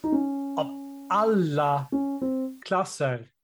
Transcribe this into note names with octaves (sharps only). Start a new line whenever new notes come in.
D#4
C#4
C#4
C4